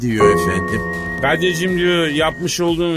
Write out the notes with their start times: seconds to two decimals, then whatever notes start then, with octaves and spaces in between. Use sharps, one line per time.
0.20 E2 F3 G#4 C#6 A#6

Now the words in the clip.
diyor efendim? Kadir'cim diyor yapmış olduğun